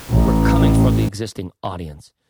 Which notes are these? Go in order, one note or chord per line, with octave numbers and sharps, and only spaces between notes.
A1